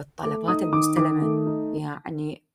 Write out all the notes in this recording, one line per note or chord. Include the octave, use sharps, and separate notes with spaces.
A3 D6
D#4 D#6
D#3 D6
D#3 D6
A3
D#4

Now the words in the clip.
الطلبات المستلمة. يعني